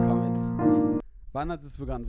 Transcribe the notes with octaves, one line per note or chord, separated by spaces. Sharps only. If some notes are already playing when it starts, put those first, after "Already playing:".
Already playing: A#2 F3 A#3
G#2 D#3 A#3 D4 F4